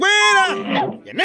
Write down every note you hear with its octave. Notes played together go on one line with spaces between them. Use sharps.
C6
G4
C#4